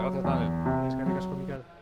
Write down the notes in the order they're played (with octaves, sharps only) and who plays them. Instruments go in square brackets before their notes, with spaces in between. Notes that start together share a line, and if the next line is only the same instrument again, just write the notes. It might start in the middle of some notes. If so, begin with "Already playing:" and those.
Already playing: [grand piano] F#3
E2
C3
F#3